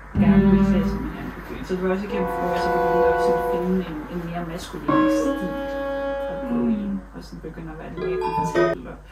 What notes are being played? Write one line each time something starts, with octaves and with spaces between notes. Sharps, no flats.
A1 A#2 D#3 G3 G#3
F3 F#4 B4
D#4 C#5
C#4
F#4 A4
A5 B5
E3
F4 G#4 C#5 E5 D#6 A#6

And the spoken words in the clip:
gerne ville klæde sig mere byen. Så det var også igennem flow, jeg så begyndte at sådan finde en, en mere maskulin stil at gå mm. i, og sådan begynde at være lidt mere komfortabel, og